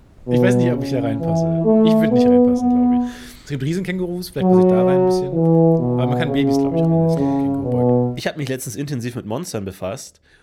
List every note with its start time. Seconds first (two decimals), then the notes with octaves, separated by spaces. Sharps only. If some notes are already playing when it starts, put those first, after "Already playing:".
0.27 B2
0.72 C#3
1.19 E3
1.65 A3
2.11 B3
2.57 B3
4.41 F#3
5.32 E3
5.78 B2
6.25 C#3
6.71 E3
7.16 C#3
7.63 B2